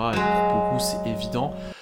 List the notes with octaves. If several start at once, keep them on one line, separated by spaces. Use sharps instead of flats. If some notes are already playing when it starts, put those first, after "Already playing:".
F#3 G#3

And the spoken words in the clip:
Et pour beaucoup c'est évident.